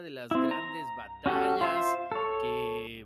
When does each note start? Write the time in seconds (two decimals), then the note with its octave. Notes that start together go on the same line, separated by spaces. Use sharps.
0.31 C4 E4
0.51 A#5
1.26 C#4 F#4 G4 A4
1.61 F4 C5 E5
2.12 A4 C#5